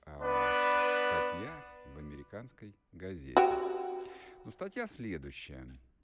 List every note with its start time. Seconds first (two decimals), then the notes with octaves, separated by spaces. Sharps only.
0.20 B3 D4 B4
3.37 F#4 G4